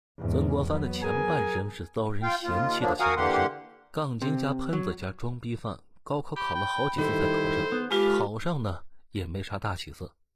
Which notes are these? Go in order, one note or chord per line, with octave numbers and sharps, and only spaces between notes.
E2 G#2 C3
F#3 B3
G#4 A#4 G#5
F4 F5 G5
D#2 F4
D3 F3 F#3 A#3 D4
F#4 A#4 F5 F#5 G#5 D#6
D3 E3 A#3 G4 F#5 C6
C3
F#3
G4 B5
G5
D#3 G3 E4 A4 C5
B3
G#3 F4 G4 A4 B4 F5